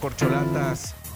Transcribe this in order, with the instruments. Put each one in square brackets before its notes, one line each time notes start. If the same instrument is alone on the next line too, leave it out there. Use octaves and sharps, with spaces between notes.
[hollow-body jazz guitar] D3 E3 C4 E4 F4 A4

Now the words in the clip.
corcholatas.